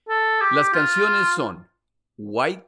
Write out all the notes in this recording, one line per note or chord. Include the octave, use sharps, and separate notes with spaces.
A4
G4
F4